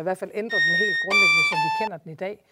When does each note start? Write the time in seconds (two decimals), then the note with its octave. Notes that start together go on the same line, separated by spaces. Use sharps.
0.51 A#6
1.11 D6
1.54 A5